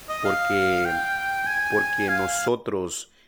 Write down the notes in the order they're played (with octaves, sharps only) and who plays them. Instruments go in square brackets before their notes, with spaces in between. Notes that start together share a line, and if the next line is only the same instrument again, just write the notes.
[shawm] D#5
F5
G5
G#5
F5